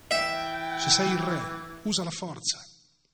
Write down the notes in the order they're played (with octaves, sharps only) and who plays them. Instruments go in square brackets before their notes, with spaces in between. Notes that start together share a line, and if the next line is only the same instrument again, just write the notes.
[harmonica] E3 [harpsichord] E5 [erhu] G5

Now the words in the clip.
se sei il re, usa la forza.